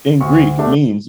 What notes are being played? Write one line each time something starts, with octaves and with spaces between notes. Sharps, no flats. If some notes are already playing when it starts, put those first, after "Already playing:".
D2 C#6
D3 A3 D4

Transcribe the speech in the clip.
in greek means